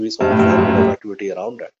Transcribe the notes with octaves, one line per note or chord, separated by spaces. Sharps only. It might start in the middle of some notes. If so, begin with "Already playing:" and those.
G2
A2
G2
F#2
G2
F#3
G3